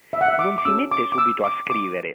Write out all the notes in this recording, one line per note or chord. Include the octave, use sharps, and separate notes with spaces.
E5
F#5
E5
D6
D6
C#4 F#4 A4 C#5 E6
D6
D6
E6
D6
D6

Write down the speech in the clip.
non si mette subito a scrivere,